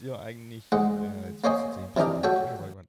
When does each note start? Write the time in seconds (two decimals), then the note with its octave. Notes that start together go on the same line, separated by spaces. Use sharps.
0.72 G#2 G#3 F#5
1.44 A#3 C5 C#5 D#5 G#5
1.97 C3 E3 D4 D#4 A#4
2.23 F#4 A4 C#5 G5